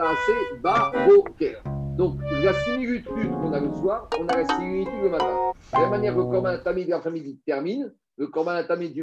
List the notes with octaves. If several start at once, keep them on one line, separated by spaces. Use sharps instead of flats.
B4
C#3 D6
D#2 A#3 C4 B4
C#2
D5
C#4 G#4 C5
D3 F3 A#3 B3 C#4 F#4
D#3 G3
D#4
A#4 G#5
C4 C#4 F#5
D#4 F#4 A4
C5
F#4 A#4 B5 D#6
B2 E5 G5 C6